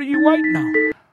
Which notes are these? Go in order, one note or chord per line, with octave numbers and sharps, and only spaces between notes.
D#4 A6
D#4 B6
A4 B6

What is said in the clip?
are you waiting on?